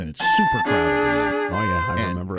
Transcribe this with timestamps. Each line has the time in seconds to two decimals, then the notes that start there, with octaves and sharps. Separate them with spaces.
0.20 A5
0.65 D4 G#4
1.54 C5